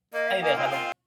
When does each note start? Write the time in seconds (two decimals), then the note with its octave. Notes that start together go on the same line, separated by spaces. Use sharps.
0.14 A#3 D#5
0.28 F5
0.42 A#3 D#4 G#5
0.56 C4 F4 D#5
0.65 G#5
0.71 F5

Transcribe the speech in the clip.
ahí déjalo